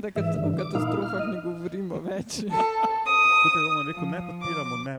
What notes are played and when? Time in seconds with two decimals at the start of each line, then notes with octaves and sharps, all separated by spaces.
0.16 G#2 E3 E5
0.36 G2 D3 E3
0.58 D6
0.75 A#2 D#4 E4 F5
1.02 F6
1.19 D#5
2.50 A4
3.06 D#6
3.92 F3
4.42 D6